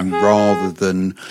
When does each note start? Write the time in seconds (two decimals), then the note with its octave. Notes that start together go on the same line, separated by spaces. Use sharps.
0.12 G#4
0.36 G#4